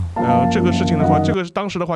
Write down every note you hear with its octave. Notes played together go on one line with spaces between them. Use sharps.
F#2 F3 A#3 F5 A5
F#2 F3 A#3
F#2 D#3 F#3 D#5 F#5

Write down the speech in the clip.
呃，这个事情的话，这个当时的话。